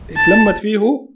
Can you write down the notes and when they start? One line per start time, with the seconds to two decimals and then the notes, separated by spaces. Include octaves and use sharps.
0.17 A5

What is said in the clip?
اتلمت فيه